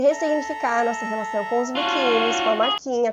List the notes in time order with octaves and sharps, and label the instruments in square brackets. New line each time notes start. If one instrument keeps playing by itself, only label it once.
[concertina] A4 E5 A#5
[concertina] C#4 D4 F#5 [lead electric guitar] F4 F#4
[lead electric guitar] G#4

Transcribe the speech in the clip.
ressignificar a nossa relação com os biquínis, com a marquinha,